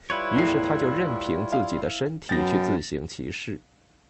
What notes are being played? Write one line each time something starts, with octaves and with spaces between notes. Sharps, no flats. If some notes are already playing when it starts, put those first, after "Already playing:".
G3 E4 F4 B4 C#5
E2 A2 C7
F5
F#2 B3 G5 A6 A#6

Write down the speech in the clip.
于是他就任凭自己的身体去自行其事。